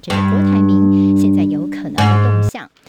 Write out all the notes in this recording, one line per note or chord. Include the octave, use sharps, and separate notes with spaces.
G2
G#2